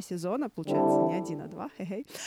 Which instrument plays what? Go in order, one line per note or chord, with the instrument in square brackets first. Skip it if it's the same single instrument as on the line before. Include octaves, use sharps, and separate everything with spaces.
[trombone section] D3 G3 C4 E4 A4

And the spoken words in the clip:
сезона, получается, не один, а два, хе-хей.